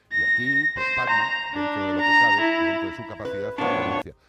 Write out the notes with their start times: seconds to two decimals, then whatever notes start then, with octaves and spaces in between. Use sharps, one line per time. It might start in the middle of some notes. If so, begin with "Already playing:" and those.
0.13 A#6
0.78 C5
1.10 A#5
1.54 D4
2.01 A#5
2.41 E4
3.25 B4
3.58 F#2 A2 F3 B3 D4 B4 C#5